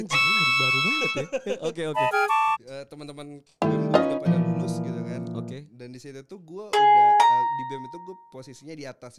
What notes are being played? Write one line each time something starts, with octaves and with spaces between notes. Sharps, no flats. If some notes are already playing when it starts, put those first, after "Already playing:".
C#6 E6
D#5 A5 B5
G#4 G5 F6 G#6
A5 C#6 D6
D#3 G3 A3 E4
C#4 D#4 F4 B4 D#5
A#2 E3 F3
G#4
A#5